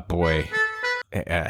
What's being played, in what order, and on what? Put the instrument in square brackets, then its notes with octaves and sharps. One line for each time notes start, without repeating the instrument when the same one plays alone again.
[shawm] B4
A4
B4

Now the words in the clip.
boy, uh,